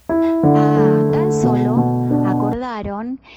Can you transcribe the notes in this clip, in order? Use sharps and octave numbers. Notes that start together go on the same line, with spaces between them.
E4
D3
A3
A3
B2
B2
D4